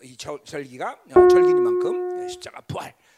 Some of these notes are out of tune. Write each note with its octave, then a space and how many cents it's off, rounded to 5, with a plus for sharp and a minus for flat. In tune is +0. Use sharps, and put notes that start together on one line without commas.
F#4 -45